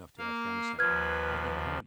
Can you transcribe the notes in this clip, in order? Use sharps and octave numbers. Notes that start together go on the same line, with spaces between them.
A#3 F5
D#2 F3 B4 F6 G#6